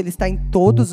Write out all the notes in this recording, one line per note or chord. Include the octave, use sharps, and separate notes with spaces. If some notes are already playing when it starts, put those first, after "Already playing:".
F#1
A#2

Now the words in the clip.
Ele está em todos